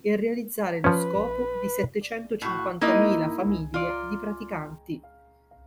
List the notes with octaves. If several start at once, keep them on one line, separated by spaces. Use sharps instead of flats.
F3 C#4 B4
A2 F#4
A#3 D#4 E4 D#5
F4 D5